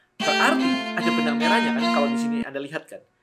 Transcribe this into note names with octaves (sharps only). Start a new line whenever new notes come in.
A3 G4
C4
F4
A3
A#3 F4
D#4
F4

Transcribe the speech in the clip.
Berarti ada benang merahnya kan kalau di sini Anda lihat kan.